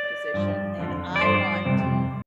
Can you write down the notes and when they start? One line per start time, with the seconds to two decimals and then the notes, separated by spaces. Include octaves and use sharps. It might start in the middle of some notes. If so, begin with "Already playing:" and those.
Already playing: D5
0.34 G2 F3
0.78 F2 D3 F3
1.16 D5
1.21 G2 F3 C5
1.65 F2 C3 G3